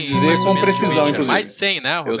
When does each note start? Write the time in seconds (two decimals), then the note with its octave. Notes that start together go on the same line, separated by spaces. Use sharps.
0.13 B2 F#3 B5
0.82 G4 A#4 D#5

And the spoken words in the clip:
te dizer com precisão, inclusive. Mais de 100, né, Roberto?